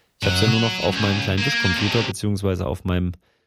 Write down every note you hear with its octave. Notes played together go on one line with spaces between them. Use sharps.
F#3 F#5
C#2
A#3
B1 C3